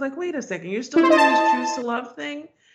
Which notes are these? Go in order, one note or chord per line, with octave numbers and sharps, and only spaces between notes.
E4
C5
D#5
A5